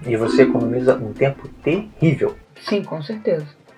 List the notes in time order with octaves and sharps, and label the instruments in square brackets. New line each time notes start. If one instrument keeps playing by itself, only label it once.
[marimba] B3 C4 D#4 E4 F#4 G4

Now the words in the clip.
E você economiza um tempo terrível Sim, com certeza.